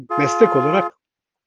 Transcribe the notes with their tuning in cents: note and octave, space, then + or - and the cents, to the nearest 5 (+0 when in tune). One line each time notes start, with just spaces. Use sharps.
F4 +0 G#4 +40